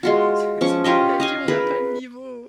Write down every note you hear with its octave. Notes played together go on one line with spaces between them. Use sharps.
G#3 F4 F#4
F3 C#4 C#6
F4 G4 C#5 D#5
D#5 F5 G#5
G#4 A#4 B4